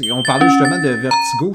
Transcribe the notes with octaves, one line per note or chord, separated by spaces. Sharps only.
G7
A6
C#4
A6
A#5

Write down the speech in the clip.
on parlait justement de Vertigo.